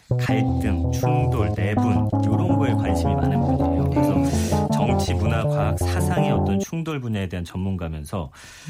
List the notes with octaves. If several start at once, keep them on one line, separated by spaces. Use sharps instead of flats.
B2
B2 C4
E2
E2
B2
B2
E2
G#2
G#2
G#2 B3
G#2
G#2 C#4
G#2
G#2 C#4
G#2
E2
C#3
C#3 C4
A#3
E2
C4
E2 C#4
C#3
C#3 D4
E2 C#4
F2 A3
D3 G#3
D3 A3
G#3
F2 G3
F2
D3
D3
F2
F2
D3 F#3
D3 G3
F2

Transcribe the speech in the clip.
갈등, 충돌, 내분 이런 거에 관심이 많은 분이에요. 네. 그래서 정치, 문화, 과학, 사상의 어떤 충돌 분야에 대한 전문가면서